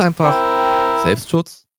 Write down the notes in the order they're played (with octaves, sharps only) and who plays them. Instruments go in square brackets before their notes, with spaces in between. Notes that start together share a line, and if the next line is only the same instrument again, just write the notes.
[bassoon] C4 [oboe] E4 [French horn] A#4 [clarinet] G5